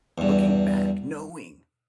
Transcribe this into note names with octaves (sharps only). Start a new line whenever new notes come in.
E2 G2